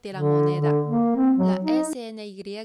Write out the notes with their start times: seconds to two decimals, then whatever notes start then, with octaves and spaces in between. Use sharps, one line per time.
0.15 D3
0.58 D3
0.87 A#3
1.16 C4
1.36 F#3
1.64 D#4